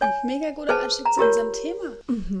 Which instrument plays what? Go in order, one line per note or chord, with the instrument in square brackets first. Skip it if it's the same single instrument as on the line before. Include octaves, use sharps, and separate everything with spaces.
[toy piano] C#5 G#5
G#4 B4 C5 A5
A#5
F4 G4 A#4 C#5